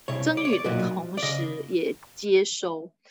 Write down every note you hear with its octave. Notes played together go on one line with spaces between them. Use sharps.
C2 C3 C#5
D5
C#5
D5
B1 A#2 F#3
D5
C#3 D#5